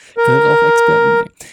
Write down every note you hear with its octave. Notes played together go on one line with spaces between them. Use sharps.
A#4